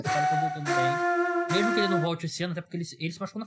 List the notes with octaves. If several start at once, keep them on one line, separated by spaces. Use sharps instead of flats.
F#5
F4
F4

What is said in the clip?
Os caras estão voltando bem. Mesmo que ele não volte esse ano, até porque ele, se- ele se machucou na